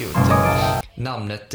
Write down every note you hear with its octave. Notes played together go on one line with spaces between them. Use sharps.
F#1 B2 G#3 A#3 C6 E7
A#4 C#5 D#5 G#5 D6 D#6
B1 A#3 A5 D#6 D7 D#7
E5 G5